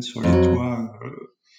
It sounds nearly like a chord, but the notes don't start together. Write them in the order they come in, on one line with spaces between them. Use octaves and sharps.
F2 F3 F#3